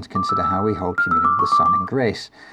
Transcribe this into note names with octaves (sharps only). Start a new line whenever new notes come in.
D6
E6
E6
F6
E6
D6
C#6
D6
D6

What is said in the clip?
to consider how we hold communion with the Son in grace,